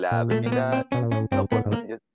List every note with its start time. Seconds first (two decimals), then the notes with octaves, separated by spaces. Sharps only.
0.11 A#2
0.31 A3
0.46 A#3
0.52 B3
0.72 C4
0.92 B2 C#4
1.03 A#2
1.12 A2 C#4
1.31 G2 C4
1.52 A2 B3
1.66 G#2
1.73 A#3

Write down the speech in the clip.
la Pepita, no, no, yo